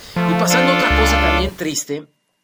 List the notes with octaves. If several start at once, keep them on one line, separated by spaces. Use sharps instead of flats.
F3 A3
D4 F4 A4
C#2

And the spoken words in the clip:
Y pasando a otra cosa también triste,